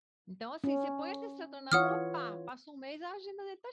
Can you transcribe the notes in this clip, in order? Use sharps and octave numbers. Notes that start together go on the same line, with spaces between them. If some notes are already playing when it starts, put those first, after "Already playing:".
C#4
E3 F4 C#5 F#5 D#6 F6